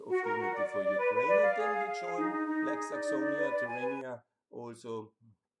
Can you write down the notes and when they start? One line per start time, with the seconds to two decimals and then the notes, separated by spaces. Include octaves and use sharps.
0.09 F#4
0.24 A#4
0.38 F#4
0.54 D5
0.68 D5
0.83 D5
0.97 B4
1.13 B4
1.27 D5
1.42 F5
1.57 G#4
1.73 F5
1.87 F5
2.02 G#4
2.17 D#4
2.31 D#4
2.46 D#4
2.61 G#4
2.76 D#4
2.90 D5
3.06 D#4
3.21 D5
3.36 B4
3.51 D5
3.66 G#5
3.80 B4